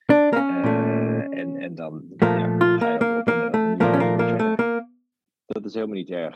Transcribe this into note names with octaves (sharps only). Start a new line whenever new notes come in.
D4
A#3
C#4
A#2 A3
A#2 F3 A3 A#3
F4
A#3
A#3
A#3
A3
A#2 F3 A3 A#3
C#4
A#3
A#3
A3
A#3